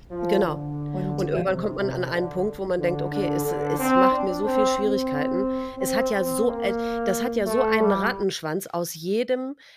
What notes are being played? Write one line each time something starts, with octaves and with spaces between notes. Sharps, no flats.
F3
D3
C3
C3
D3
D3
D3
D3
C4
D4
C4
C4
C4
C4
A#3
A3
G3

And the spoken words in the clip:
Genau. Und, und irgendwann ähm, kommt man an einen Punkt, wo man denkt, okay, es, es macht mir so viel Schwierigkeiten. Es hat ja so, äh, das hat ja so einen Rattenschwanz aus jedem